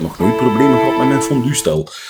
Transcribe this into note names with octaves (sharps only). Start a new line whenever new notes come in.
E4 A4